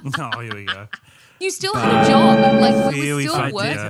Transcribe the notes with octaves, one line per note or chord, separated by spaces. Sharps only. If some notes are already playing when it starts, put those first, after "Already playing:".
E1 C#2 A3 C#4 G5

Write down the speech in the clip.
oh, here we go. You still had a job. We like we were still I working.